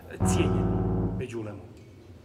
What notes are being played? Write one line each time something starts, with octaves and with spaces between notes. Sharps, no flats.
A1 F#2